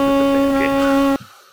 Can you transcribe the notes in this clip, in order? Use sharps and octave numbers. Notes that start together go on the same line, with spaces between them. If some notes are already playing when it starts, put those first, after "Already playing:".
Already playing: C#4
C#4